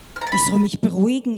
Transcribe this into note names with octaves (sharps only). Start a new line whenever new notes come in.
F6
A#5
A5
B5